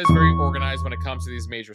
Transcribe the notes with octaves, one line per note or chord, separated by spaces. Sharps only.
E2 C#6